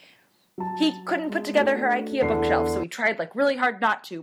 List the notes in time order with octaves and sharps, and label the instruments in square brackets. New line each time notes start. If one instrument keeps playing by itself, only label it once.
[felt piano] F#3 A5
G#3
A3 D4 F#4
[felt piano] E2 C7 [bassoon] D3